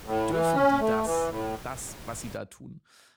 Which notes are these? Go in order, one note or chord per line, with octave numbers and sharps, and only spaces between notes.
A2
E3
C#4
A3
E3
A2